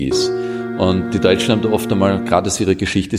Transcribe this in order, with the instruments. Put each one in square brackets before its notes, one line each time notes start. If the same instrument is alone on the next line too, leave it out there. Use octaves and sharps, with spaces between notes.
[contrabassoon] A#2 [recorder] A#3 [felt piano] F#4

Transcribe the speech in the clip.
ist. Und die Deutschen haben da oft einmal, gerade aus ihrer Geschichte,